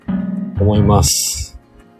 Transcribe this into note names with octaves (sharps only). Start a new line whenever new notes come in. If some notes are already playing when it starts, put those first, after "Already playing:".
F#3 G#3 B3
F#2
D#2 C3 F3 C#4